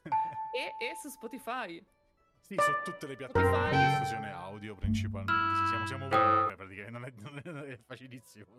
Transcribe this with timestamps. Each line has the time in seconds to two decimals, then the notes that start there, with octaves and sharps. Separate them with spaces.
0.12 A5
2.59 D5
3.35 F#2 C4 A#4
3.71 C#3 A4 G5
4.84 G2 A3
5.28 E4 F6
6.11 A2 C5 G5 D#6